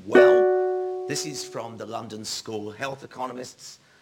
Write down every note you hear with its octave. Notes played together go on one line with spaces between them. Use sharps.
F#4 D5